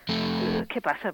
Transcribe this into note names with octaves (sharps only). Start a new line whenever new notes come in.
F2 A3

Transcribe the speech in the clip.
eh, què passa?